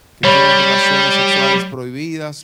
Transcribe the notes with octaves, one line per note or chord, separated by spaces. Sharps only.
G3 C#5 B5